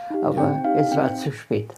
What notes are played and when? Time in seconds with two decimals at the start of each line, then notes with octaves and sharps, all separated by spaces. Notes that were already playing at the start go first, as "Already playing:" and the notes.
Already playing: F5
0.10 D#4 G4
0.38 C4 G5
0.64 D#4 G4 F5
0.91 C4 G5